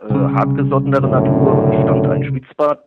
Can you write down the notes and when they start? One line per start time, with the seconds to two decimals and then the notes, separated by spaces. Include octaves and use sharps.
0.10 C2 C#3
1.00 F#2 A2 D3